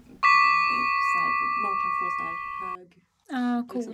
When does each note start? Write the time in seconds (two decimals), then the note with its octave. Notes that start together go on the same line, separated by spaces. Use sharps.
0.23 C#6 D6 B6